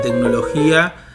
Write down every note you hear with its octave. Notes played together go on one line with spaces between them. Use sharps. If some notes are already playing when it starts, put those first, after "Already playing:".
Already playing: C#5
C5
B4
A#4
A4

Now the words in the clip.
tecnología,